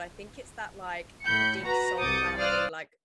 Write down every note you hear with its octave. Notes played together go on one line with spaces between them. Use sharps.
A2 B5 G6 C#7
F#4 B4 A#5
C2 D6 D#6 G6 A6 C#7
C5 D5 F5 D#6 F6 F#6